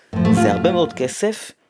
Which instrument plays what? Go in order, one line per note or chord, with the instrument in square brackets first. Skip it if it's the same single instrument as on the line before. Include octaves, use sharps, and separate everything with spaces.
[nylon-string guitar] A2 F3
A3
F4